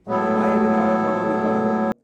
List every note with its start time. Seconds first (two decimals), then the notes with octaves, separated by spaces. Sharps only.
0.07 A2 F#3 G#3 B3 E4 A4
0.22 A3
0.36 G#3
0.50 A3
0.65 A3
1.23 A3
1.30 G#3
1.37 A3
1.52 G#3